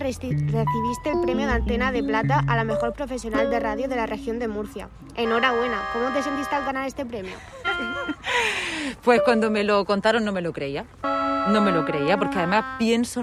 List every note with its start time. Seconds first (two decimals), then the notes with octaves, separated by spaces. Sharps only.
0.31 D3
0.67 B5
1.13 F4
1.34 A3
1.51 B1
1.67 G#3
1.95 C#4
2.24 C#3
2.70 D5
3.34 C#4 C#5
5.25 G4 C#5 D#5 C6
7.65 F4
9.17 D5
11.04 C#4 E5
12.34 C4